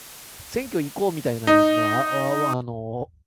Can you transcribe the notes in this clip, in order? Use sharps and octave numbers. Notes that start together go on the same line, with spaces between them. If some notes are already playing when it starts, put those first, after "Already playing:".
D#4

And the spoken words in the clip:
選挙行こうみたいなのは、あああの、